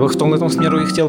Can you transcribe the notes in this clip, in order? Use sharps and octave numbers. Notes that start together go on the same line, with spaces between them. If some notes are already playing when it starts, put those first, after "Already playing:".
Already playing: E3 G3 C4
F4
E3
C4
F#3 E6
D#6
D#4 E6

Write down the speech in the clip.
bych v tomhle směru i chtěl